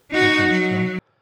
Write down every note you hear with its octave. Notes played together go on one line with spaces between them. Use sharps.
D#4 F#4
F#3